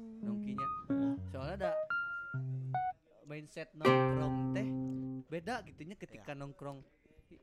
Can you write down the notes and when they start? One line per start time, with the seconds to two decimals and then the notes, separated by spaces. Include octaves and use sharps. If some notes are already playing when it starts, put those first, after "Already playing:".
0.23 G#3
0.58 D#6
0.90 C#4
1.17 F#2
1.43 C#2
1.64 D#5
1.90 F6
2.34 C3
2.74 F#5
3.85 C3 C4 G4